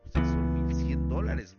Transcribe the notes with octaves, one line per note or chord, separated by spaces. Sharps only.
C#2 E3 A3 B3